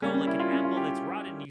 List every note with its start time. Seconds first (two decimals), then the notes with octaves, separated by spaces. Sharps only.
0.02 C#3 G3 A#3 C#4
0.14 C#4
0.27 E4
0.40 F4
0.52 C#4
0.65 F4
0.77 G4